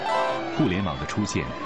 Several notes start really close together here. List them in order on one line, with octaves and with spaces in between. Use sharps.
A5 E5 B5 C5